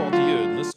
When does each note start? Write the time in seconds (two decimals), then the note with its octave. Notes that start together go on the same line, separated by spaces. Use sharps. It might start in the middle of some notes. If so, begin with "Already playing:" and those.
Already playing: D3 F#3 A3 D4 F#4
0.13 F4